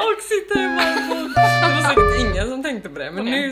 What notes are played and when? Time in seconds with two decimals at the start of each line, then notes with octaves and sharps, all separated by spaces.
0.55 C4 G#5
1.36 B2 D5 F5
1.97 F1 D#2 G#4 D5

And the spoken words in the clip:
och sitta i en varm pool. Det var säkert ingen som tänkte på det men nu...